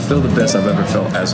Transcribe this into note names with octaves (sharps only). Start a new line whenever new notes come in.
E2
C3 E3 G#3
C#5
A2 D5
E3 G#3
A2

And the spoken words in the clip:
feel the best I've ever felt as